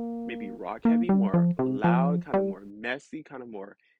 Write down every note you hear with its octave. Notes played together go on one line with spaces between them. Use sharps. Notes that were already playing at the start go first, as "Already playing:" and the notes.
Already playing: A#3
A#3
G3
F3
C3
F3
G3